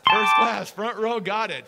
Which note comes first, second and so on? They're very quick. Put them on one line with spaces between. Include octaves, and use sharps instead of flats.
C6 A5 G5 D6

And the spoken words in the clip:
First class, front row, got it.